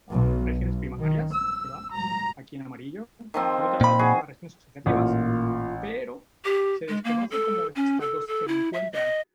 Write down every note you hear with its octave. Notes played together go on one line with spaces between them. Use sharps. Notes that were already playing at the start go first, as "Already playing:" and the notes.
B1
B1
D#3
E6
A#5
D#3 F3 C4
A#2 B5
F#4 G#4
A1 A#2 F4
G4
G#3
A#3
A4
C#4
A4
A4
E4
E5
D#5